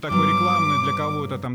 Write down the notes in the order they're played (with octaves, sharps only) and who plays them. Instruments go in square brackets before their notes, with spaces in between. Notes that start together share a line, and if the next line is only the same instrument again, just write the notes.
[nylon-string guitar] G2 F#3 B3 [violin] D6